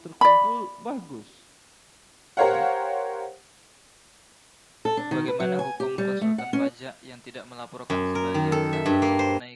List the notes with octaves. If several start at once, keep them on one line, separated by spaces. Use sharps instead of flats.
D5 B5
G4 A#4 C5 C#5 F5 F#5
A4
D4
D#3
B4
F#3
G#5
G4
G3
A3
F#5
C#4
F#2
A#4
D#3
A4
E5
G2
A#3
C5